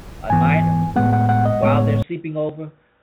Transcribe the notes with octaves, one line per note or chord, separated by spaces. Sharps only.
G#2 E3 B3 G#5
A2 G#3 B3 F#5
F#5
F#5
D#5
A2 G#3 B3 C#5